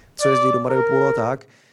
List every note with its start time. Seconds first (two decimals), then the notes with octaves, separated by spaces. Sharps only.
0.21 D5
0.69 A#4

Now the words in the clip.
co jezdí do Mariupolu a tak,